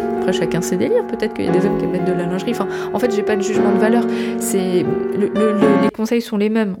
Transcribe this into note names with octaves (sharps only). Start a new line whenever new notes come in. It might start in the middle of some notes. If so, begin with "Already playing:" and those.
Already playing: A#2 F#3 A3 F4 G4 G#4
F#4
E3 G#3 C#4 F#4
F4
F#4
G4
F#4
A#2 F#3 A3 F4
F#4
G4
D5
C3 F3 A3 C#4 C#5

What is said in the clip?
Après, chacun ses délires. Peut-être qu'il y a des hommes qui mettre de la lingerie. Enfin, en fait, j'ai pas de jugement de valeur. Les conseils sont les mêmes.